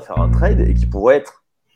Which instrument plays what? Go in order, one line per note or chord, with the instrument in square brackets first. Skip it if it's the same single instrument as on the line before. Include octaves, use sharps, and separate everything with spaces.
[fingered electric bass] A#1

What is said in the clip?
faire un trade et qui pourrait être